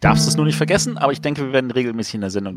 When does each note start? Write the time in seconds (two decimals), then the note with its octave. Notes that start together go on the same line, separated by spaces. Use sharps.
0.05 D#3 A3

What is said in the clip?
Darfst es nur nicht vergessen, aber ich denke, wir werden regelmäßig in der Sendung.